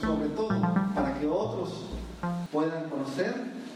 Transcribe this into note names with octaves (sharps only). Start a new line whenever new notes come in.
A#1 A3
A#2 G3
F3
G3
A#1 G3
A#2
A#1
F3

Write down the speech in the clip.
sobre todo para que otros puedan conocer